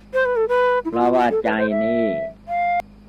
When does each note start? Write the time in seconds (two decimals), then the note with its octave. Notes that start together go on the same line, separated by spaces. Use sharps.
0.14 C5
0.25 B4
0.36 A4
0.48 B4
0.85 E4
0.92 F4
1.31 A4
1.44 B4
1.57 C5
1.70 E5
2.48 F5